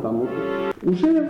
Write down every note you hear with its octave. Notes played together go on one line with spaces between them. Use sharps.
G3 C#4 F4 A4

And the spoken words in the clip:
там, вот, уже